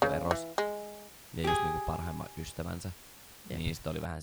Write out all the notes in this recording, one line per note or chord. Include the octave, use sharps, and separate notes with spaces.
C#3
E3
G#3
G4 G#4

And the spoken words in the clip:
kuin eros. Ja just niinku parhaimman ystävänsä. Jep. Niin sit oli vähän